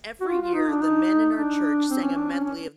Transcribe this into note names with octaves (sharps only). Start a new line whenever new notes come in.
F#4
F4
F4
D#4
D4
D#4
D4
C4
C#4
D4
C#4
C#4